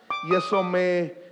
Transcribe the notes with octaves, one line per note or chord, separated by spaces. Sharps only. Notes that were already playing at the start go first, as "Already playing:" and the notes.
D6
D#6
D6